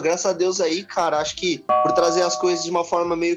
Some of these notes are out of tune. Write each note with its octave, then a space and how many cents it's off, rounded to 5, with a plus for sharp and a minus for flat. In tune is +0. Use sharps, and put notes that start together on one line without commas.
D#5 -20 F#5 +0 C#6 +30